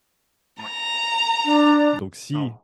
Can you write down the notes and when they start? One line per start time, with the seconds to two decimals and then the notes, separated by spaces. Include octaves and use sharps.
0.63 A#5
1.45 D4